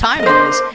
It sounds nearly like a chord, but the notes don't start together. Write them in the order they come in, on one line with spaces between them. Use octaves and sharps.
D#5 A#4 C5 D4